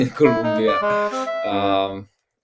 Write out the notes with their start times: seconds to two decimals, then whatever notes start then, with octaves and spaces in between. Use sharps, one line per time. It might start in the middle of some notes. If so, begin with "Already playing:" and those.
0.25 E4
0.44 D#4
0.67 D5
0.82 G#3
1.12 C4
1.27 E5
1.50 G2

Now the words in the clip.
Kolumbija. Um,